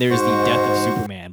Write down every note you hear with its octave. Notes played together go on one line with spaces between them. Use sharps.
G#2 F#4 C5 C#6